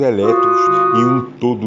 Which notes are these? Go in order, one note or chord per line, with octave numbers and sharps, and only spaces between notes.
F4 F#4 D#6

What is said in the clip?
elétricos em um todo